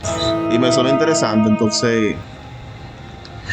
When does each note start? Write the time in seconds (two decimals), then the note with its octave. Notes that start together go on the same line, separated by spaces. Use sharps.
0.03 A2 E3 D#4 E4 E5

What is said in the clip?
y me sonó interesante. Entonces